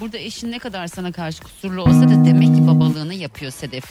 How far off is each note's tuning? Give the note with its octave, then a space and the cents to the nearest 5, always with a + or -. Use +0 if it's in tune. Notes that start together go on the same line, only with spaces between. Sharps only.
D#3 +0 B3 +0